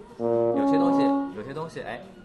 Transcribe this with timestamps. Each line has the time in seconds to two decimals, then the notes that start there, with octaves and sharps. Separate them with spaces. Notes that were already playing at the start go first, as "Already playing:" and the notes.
0.20 A#2
0.54 C#4